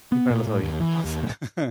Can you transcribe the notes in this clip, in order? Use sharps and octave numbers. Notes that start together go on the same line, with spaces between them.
B3
A#2
A2
D#2
E3
D#2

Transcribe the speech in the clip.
Ni para los audífonos.